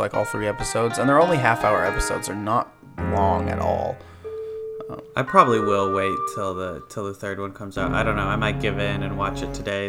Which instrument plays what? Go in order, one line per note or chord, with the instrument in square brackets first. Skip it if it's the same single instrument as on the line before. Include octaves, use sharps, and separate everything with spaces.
[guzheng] A#4
G4
F4
D#4
G#4
A#4
[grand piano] F2 G#3
[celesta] A4
[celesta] C6 F#6 A#6 [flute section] D6
[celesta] G4 A#4
[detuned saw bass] F#1 [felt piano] C2 F2 [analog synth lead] C#3